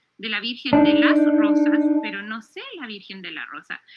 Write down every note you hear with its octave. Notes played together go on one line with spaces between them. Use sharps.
D4 D#4